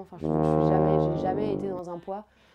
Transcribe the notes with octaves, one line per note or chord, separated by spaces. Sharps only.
D#2
G1